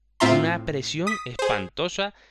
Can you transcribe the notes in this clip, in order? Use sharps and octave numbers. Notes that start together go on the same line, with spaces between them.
A2 C4 F4 E5 A#5 C6
D#6 B6
G#4 C5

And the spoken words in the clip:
una presión espantosa